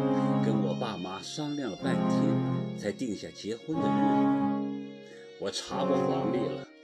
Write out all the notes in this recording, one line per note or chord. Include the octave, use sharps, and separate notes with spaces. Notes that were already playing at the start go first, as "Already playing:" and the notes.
Already playing: C#3 G#3 C4
C3 F3 G#3 C4
C#3 G#3 C#4
C#3 F#3 C4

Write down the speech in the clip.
跟我爸妈商量了半天，才定下结婚的日子。我查过黄历了，